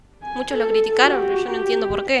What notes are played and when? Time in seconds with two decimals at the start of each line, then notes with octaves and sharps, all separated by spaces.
0.23 G#5
0.54 A4
1.02 F#4 G4
1.47 G4